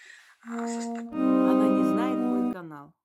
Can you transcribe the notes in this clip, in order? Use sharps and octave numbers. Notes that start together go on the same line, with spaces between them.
A#3
G3 C4 D#4
B3